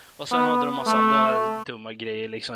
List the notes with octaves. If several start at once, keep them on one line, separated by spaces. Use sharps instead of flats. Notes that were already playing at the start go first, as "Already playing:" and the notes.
B3
A3